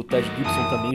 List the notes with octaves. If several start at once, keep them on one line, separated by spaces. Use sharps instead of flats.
D#3 F#3 A3 A#3 D#4 F#4
F#2 A2 D#3 E3 E5 A5 D#6